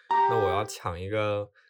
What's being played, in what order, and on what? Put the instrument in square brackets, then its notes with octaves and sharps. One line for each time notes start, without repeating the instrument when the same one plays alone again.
[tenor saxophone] G4 [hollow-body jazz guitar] A#5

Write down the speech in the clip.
那我要抢一个